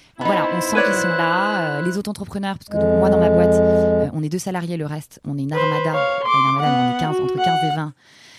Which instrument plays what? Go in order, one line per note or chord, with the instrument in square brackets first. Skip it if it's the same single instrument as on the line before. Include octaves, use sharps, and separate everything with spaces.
[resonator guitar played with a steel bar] B3 D#4 [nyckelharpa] E4 C5 [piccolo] B5
[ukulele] B4 C#5 D5 [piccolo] F#6
[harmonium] F2 G#3
[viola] B4 C5
C#5 F5
C6 D6
B3 F#5
F#4
F#5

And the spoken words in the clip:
Voilà, on sent qu'ils sont là. Euh, les autres entrepreneurs, parce que donc moi dans ma boîte, euh, on est deux salariés, le reste, on est une armada. Enfin une armada, mais on est 15, entre 15 et 20.